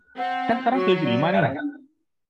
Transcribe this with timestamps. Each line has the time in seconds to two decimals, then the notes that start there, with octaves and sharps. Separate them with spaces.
0.18 C4 F#5
0.74 F#3 F#4
1.04 D5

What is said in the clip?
kan sekarang selisih lima nih. Kan